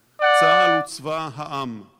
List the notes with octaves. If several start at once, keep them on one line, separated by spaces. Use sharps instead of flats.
D5 F#5